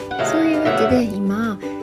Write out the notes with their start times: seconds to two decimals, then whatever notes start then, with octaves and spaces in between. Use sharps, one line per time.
0.11 F#5
0.19 E2 C#3 F#3 A3 D#5 F5
0.65 E2 C#3 F#3 A3 E5 F#5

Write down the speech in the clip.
そういうわけで今